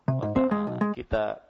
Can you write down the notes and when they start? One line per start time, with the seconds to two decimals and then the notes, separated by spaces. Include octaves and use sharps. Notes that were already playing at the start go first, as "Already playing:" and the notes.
0.08 C3
0.22 G#2
0.36 C4
0.51 G#3
0.67 B1
0.81 G#3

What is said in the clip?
wa taala. Kita